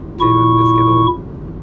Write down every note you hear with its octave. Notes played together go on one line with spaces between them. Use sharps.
A#2 E4 C#6